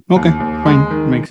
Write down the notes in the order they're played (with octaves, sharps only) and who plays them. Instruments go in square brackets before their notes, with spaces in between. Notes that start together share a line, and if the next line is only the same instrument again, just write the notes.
[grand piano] D#2
D#2
G#3
D#3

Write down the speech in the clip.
okay fine make